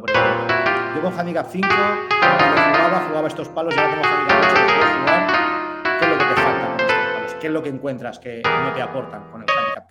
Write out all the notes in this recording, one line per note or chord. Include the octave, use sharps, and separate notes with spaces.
C5
A#2 G3 C4 B4 C#5
E4 F#4
F4 G4
G4
F#4 G#4
G#4
C#3 E3 G3 C4 F4 G4
D#4 F4
D4 E4
D#4 F4
A#4
G4 A4
F#4 G#4
C#3 F#3 A3 C#4 F4 G4
F#4 G#4
G4 A4
G#4 A#4
D#4 F4
D4 E4
F#4
D#4 F4
E4 F#4
F4 G4
F#4 G#4
C3 F3 A#3 C#4 G4 A4
C5
A4 B4
E3 G3 B3 G#4 A#4
C#5 D#5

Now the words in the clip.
pregunta. Yo con handicap 5, cuando jugaba, jugaba estos palos y ahora tengo handicap 8, los puedo jugar. ¿Qué es lo que te falta con estos palos? ¿Qué es lo que encuentras que no te aportan con el handicap